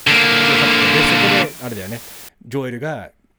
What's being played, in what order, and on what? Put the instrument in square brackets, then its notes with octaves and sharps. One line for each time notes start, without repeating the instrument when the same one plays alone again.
[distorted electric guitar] D3 A#3